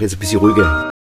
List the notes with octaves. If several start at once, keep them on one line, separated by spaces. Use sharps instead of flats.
D#4
D6
F6
D#6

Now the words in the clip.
jetzt ein bisschen ruhiger.